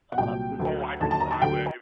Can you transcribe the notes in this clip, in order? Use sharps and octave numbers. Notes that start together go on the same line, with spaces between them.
F#5
C2 A#2 F#3 G5
D2 D3 F#3
D#2 D3 F#3 A5
A5
A#5
A5
D2 D3 F#3 G5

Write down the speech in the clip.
I'm not. Oh, I, I would.